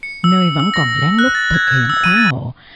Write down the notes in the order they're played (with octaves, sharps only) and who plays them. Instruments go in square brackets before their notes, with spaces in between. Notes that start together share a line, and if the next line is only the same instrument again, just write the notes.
[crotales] C#7
E6
E6
A#6
F#6
A6
G#6
G#6
E6
D#7
A6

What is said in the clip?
nơi vẫn còn lén lút thực hiện khoáng hộ